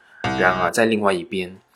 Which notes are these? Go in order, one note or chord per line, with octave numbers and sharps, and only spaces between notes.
C2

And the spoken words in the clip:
然而，在另外一边，